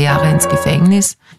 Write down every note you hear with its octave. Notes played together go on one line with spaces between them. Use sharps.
F2 C#5
F2
C#5